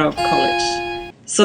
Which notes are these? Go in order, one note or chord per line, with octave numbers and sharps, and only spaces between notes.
F4 G#5